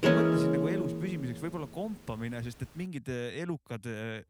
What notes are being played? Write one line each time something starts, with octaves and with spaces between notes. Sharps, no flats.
E3 G#3 A#3 C#4